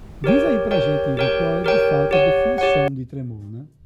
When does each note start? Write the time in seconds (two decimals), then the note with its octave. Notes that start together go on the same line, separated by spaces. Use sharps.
0.24 G4 A#4 C#5 G5
0.71 G4 A#4 C#5 G5
1.17 G4 A#4 C#5 G5
1.65 G4 A#4 C#5 G5
2.11 G4 C#5 F#5
2.58 G4 C#5 F#5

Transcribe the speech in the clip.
Diz aí pra gente, Igor, qual é de fato a definição de tremor, né?